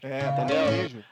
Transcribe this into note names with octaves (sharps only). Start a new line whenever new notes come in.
C#3
C#4 C#5
A2 C#4